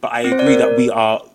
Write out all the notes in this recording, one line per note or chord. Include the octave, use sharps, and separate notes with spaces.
C4
C5
D5
A#4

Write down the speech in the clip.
But I agree that we are.